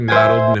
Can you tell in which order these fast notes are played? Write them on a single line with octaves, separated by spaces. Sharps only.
G#5 C5 E5